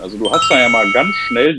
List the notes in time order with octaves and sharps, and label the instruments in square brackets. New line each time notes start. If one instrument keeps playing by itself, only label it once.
[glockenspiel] G7
E6
F7
C#7